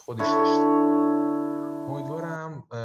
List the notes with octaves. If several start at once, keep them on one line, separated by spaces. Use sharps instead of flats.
D3 E4 C#5